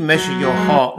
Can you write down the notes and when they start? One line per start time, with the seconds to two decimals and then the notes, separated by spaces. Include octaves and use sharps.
0.14 F#3
0.43 F#3
0.57 G#3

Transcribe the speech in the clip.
measure your heart